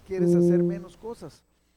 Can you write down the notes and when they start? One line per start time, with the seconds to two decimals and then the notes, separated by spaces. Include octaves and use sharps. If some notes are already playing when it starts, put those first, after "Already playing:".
0.19 F3